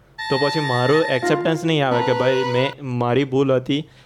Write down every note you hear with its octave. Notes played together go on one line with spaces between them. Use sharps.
A5 A#6
D#4 F4 F5
C4 B4 A5 A#5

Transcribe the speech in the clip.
તો પછી મારું એક્સેપ્ટન્સ નહીં આવે કે ભાઈ મેં મારી ભૂલ હતી